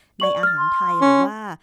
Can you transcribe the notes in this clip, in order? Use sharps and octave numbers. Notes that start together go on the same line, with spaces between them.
D5 C#6 F#7
F6 A6
C6
C#4